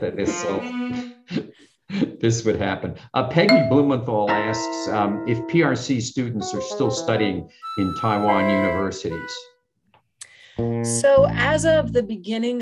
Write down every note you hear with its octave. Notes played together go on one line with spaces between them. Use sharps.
F3
B3
E5
E4 A#4 C5 E5 A5 A#5
F#4
C5
G#3
C4
E3
B3
E6
E4 C5
B4
A#2
A1